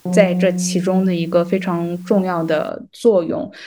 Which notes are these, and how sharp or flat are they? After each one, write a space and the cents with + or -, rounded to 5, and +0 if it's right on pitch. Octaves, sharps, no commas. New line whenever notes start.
F#3 -45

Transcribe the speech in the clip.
在这其中的一个非常重要的作用。